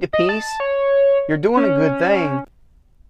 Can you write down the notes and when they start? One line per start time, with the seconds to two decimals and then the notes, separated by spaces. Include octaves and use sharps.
0.13 D#5
0.29 A5
0.60 C#5
1.57 C#4